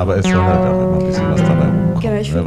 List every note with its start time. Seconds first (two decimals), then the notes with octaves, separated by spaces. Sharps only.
0.24 F#3
0.50 A#2 E5
1.14 G#2 B2 E3
1.36 A2 E3 F3 G3 B3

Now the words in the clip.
aber es soll halt auch immer ein bisschen was dabei rumkommen, Genau, ich ne?